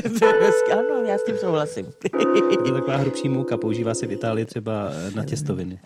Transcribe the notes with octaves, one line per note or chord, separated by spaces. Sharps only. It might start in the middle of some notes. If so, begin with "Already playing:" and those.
A4 B4 F#6
C#4 D#4 F4 G#4 B4 C5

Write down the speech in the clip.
to je hezký. Ano, já s tím souhlasím. Je to taková hrubší mouka, používá se v Itálii třeba na těstoviny.